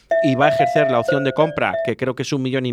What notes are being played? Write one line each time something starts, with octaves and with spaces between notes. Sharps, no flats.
E5
E5
F5
E5
C5
D5
E5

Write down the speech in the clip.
y va a ejercer la opción de compra, que creo que es un millón y